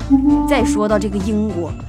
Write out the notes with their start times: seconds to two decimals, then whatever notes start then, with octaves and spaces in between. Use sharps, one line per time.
0.10 C#4
0.24 D4